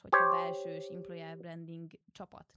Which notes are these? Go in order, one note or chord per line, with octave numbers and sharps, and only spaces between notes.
G4 C5 C#5